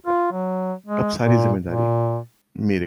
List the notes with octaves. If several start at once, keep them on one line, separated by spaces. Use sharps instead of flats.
F4
F#3
G#3
A#2
A#2